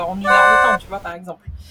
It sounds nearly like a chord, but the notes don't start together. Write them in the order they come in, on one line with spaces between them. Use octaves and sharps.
D5 F#5 C5